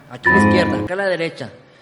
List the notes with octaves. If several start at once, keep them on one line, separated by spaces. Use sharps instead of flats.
F2 G#2 B5 A6 A#6